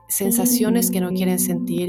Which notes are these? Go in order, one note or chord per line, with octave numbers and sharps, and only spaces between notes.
A#3
B3
A#3
F#3
F#3